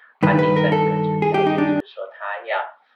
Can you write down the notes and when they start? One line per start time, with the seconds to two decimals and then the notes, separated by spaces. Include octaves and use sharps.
0.23 G2 D#3 B4
0.39 B4
0.56 A#4
0.72 A4
1.22 G#4
1.34 G4
1.47 D#4
1.58 D4